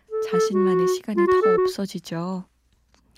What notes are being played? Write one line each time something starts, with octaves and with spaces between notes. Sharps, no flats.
A4
A4
F#4
F4
F#4
A4
F#4